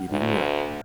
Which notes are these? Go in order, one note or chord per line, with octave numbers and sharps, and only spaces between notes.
D2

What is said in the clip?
dirinya,